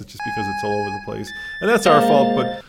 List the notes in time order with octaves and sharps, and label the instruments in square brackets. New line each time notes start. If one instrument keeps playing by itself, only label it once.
[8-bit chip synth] G#5
A6
[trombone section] G#3 A#3 [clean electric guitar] C5 D#5 F5